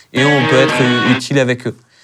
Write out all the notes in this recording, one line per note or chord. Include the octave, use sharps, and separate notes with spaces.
C#4
D#3
B2
F#4
C3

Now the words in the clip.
et on peut être utile avec eux.